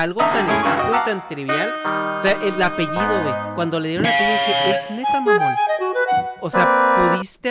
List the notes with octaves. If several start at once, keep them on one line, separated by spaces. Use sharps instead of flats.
E2 D3 D#4 D#5 E5 A#5
D3 G3
G#3 A3 C#4 E4 G#4
B1 G2 C#3 E3 C#4 C#6
F#4 D#5 G5
F5 F#5 A5 A#5 D6 E6
D#4 F#4
D#3 G3
G#2 B3
C#5 F5
G#5
G#4
G5
G#5
D#5
F#4
B4
F#5
A#3 C4 B4 D5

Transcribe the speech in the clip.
algo tan estúpido y tan trivial. O sea, el apellido, güey. Cuando le dieron el apellido dije, es neta mamón. O sea, pudiste